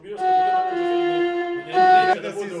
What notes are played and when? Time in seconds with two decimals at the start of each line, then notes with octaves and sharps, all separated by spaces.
0.19 F#4
0.71 F4
1.74 F#4